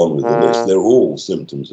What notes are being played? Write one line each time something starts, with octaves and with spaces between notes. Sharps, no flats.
A#2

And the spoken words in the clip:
on with the list. They're all symptoms